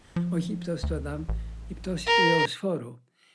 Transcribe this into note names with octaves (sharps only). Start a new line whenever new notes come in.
F3
D2
A1
A#4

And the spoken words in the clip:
Όχι η πτώση του Αδάμ, η πτώση του Εωσφόρου